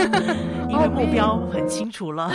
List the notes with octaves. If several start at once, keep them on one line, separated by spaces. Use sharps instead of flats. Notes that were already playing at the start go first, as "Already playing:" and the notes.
Already playing: A3 D5
F3
E2
B3
E2
F#3
A#3 C#5
F3
D#4 C5